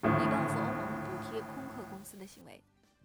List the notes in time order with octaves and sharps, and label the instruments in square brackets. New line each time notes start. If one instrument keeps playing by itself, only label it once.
[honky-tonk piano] G#1 D2 A2 F3